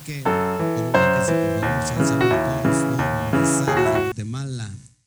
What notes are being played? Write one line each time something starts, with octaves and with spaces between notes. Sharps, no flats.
F#2 A4
E3
F#2 C5
E3
D#2
C#3 E3
F#4
D#2 E4
C#3 E3
D#2
C#3 E3
D#2 G#4
F#4
E4
F#4